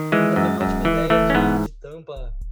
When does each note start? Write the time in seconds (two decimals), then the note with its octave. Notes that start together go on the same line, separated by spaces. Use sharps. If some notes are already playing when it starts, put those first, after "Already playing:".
Already playing: D#3
0.12 E3 G#3
0.36 F#2
0.61 F#2
0.85 E3
1.10 E3 A3
1.30 C#4
1.35 G#2 B3